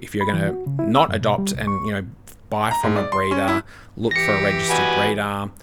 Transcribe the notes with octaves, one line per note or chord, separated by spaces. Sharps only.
B5
E3
F#4
C#3
E4
E6
F#2
B2
G3
C2
C#6
A#5
G#2
D5
C6
C#4
E4
E3 G4 A#6 C#7
F#4 B4 G#5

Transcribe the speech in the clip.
if you're going to not adopt and you know buy from a breeder, look for a registered breeder,